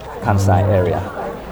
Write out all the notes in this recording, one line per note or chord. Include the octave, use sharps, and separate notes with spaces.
G2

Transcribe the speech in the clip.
Kansai area.